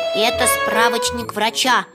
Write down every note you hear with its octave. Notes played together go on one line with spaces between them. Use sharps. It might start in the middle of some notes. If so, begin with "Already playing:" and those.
Already playing: E5
C#5
B4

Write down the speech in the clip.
Это справочник врача.